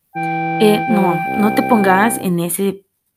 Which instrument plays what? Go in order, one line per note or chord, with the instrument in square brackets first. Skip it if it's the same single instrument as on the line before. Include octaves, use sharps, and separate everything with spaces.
[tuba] E3 [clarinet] G5
[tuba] F3
C2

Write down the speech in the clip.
Eh, no, no te pongas en ese,